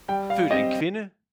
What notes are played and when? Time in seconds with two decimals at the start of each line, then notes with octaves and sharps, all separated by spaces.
0.08 G3 G5
0.30 F5
0.51 C4 G4 D#5